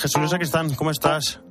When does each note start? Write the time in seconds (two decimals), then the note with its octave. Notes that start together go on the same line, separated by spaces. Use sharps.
0.15 F3
1.06 E3